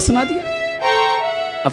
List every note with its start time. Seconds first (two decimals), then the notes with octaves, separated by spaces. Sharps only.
0.11 F5
0.44 E5
0.81 A4 C5 G5 A#5 C#6
1.21 E5 F#5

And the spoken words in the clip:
सुना दिया। अब